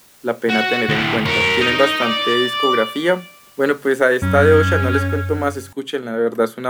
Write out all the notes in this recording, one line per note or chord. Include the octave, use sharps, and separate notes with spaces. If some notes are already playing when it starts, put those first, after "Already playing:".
F#4
D2 A2
A#4 C#5
D#4
D5
F#2 C#4